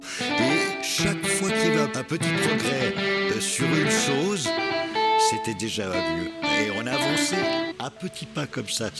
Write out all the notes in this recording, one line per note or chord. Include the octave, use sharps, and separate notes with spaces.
B3
D4
E4
G4
E3
G3
A3
E3
G3
A3
B3
G3
G3
E3
G3
A3
B3
E4
G4
E4
A4
E4
D4
D4
E4
D4
G4
E4